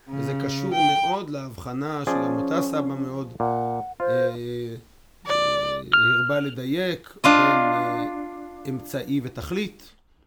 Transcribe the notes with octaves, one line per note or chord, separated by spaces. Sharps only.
C#3
G5
F3 C#4 G#4 D5
A#2 F#5
F4 C5
D5
F6
D4 F4 D#5